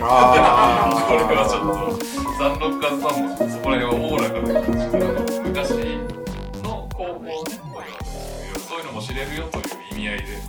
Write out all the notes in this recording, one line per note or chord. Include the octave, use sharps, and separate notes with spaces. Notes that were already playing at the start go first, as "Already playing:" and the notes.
A#5
G#5
F#5
D#3 F5
C#4
C#4
A#3 D#5
C#5
A#3
B4
D#3
B4
A#3
C#4 C#6
B5
C#4
C#4 C#6
C#4
F5
C#4
A#2 D#5
C#4
A#2
A#2 C#5
A#3
C#5
D#5
A#2
F#3 D#5
C#5
B4
A#3 C#5
F#3
C#5
A#3 B4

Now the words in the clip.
これはちょっと、サンロッカーズファンもちょっとそこら辺はおおらかな気持ちで、あの、昔の高校ね、これはそういうのも知れるよという意味合いで